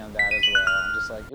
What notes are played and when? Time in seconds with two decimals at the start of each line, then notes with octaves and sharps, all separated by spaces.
0.19 B6
0.31 D#7
0.43 F#7
0.55 F#6
0.67 F6